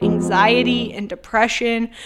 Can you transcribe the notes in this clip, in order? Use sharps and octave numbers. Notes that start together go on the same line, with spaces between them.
F2 F3 G#3 B3